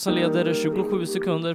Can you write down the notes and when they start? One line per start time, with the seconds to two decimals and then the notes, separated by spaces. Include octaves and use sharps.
0.07 G3 A#3 D#4 G4 A#4
0.40 A#4
0.72 G#4
1.06 G4